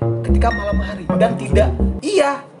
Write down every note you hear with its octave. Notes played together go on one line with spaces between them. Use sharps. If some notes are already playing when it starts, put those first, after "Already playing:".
A#2
C#2
A#6
C2
F#3
D#2
C2